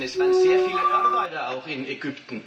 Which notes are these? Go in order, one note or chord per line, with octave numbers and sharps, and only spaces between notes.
F#4
D6